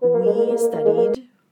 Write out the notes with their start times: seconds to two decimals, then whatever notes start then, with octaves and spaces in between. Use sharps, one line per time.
0.02 B3
0.14 A#3
0.26 G#3
0.38 A#3
0.50 A#3
0.62 A#3
0.74 A#3
0.85 G#3
0.97 A#3